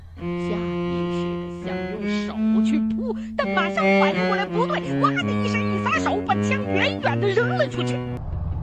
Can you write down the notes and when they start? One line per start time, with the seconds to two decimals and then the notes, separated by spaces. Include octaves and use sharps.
0.20 F3
1.63 F#3
2.00 G#3
2.35 A3
3.43 G3
3.79 G3
4.15 F#3
4.51 F3
4.87 C#3
5.23 G#2
5.95 F#2
6.30 G#2
6.67 G2
7.03 A#2
7.39 B2
7.74 B2